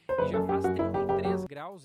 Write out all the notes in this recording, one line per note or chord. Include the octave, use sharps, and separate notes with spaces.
C5
F#1 B4
F#2 A4
F#2 G4
F#2 F#4
F#1 E4
F#1 G4
F#1 G4
F#3 G4